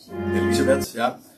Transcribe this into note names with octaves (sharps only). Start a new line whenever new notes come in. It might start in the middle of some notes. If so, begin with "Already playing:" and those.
F#2 G3 G#3 F4